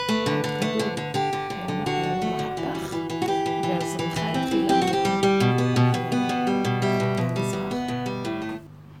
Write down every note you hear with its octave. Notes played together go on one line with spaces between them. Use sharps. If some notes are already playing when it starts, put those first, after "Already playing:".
Already playing: B4
A3
D3
D3
A3
D3
D3
D3 G4
D3
D3
D3
D3 F#4
D4
A3
D3
E3
G3
E3
E3
F#4
E3 G4
E3
E3
E3
E3
E3
C4
E3
C4 G4
F#4
C4
G4
G3
G3
B2
B3
B2
B2
B3
B2
G3
B2
G3 E5
B2
B2
G3
B2
B3
B2
G3
A2
A3